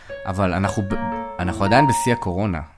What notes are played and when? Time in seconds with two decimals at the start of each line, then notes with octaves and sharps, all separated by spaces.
0.09 C#5
0.65 C#5
0.90 A#3
1.12 A4
1.39 A2
1.66 A#5